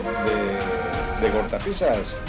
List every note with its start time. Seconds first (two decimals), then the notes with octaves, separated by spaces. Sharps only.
0.04 F4 A#4 C#5 F5
0.52 D2 A#3 A#4 F#5 G5
2.06 C5